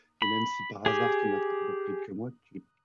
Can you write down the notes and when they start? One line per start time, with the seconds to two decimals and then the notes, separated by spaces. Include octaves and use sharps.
0.22 B5
0.86 G4 G#4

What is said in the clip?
et même si par hasard tu ne l'attrapes pas plus vite que moi, tu es